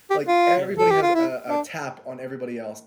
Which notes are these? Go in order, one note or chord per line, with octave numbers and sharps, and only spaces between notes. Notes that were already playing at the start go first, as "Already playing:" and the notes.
G4
F4
A4
G4
F4
E4
D4